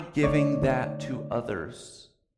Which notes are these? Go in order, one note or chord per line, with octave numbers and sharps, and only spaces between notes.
D3 A3 D#4 C#5 D5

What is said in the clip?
giving that to others?